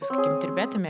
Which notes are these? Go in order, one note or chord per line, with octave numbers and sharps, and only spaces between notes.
C#5
C4
G#4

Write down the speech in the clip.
с какими-то ребятами